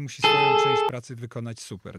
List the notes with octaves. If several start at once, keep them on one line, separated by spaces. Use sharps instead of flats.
G#4 A4